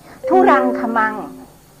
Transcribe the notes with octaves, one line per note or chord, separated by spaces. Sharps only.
C5
C4
F#4
D5